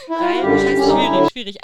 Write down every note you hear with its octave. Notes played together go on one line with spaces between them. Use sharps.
E4
F4
F#4
F#2 D3 G3 G4
F#2 D3 G3 C#4
D#4
E4
D3 F#3